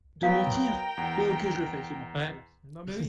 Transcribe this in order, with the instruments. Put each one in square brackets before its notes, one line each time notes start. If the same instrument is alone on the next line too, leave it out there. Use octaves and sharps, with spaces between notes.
[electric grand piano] F#3 B3 [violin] A#4 G5 [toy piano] F5
[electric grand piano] E2 F#5